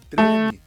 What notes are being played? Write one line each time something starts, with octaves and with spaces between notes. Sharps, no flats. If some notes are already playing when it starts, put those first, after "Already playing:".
A3